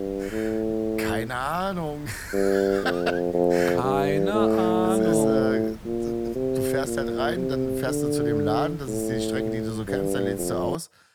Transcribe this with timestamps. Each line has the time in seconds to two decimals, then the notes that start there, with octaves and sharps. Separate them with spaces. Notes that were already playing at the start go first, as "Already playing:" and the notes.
Already playing: G2
0.32 A2
2.33 G2
2.83 F2
3.34 F2
3.83 G2
4.34 A2
5.85 A#2
6.35 C3
6.86 A#2
7.36 C3
7.87 D3
8.88 A2
9.88 G2
10.38 F2